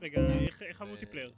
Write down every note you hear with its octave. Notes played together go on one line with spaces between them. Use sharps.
C#2 C3 D#3 C5